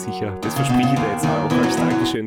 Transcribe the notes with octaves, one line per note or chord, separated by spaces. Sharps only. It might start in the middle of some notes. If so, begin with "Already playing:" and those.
Already playing: F#2 F#3
D#2 D#3
C#3
B2
C#3
D#2 D#3
D#2 D#3
E2 E3
F#2 F#3
E2 E3
F#2 F#3